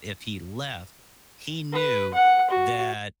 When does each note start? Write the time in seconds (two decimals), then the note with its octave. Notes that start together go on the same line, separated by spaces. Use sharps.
1.72 B4
2.14 F#5
2.50 F#4